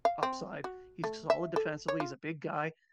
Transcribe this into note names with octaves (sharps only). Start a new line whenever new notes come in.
F5
C4
F#4
A3
E5
A4
C#5
F4